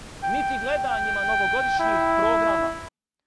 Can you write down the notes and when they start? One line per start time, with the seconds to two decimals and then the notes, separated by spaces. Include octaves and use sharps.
0.23 G5
0.91 G5
1.79 E4